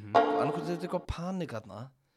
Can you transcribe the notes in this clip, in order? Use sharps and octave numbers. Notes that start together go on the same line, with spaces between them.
D3 A#3 F4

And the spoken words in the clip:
-hmm. annarkvæmt þetta er eitthvað panik þarna